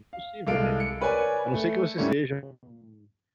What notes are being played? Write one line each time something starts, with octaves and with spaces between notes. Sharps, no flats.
F5
C2 G#3 A4 F5 D7
C#7
A#4 B4 C#5 D5 G#5
A3
G#2 D3 G3 A3 C#4 E4